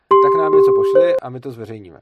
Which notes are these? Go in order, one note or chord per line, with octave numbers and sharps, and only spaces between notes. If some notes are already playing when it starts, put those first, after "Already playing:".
G4 C6
G4
C5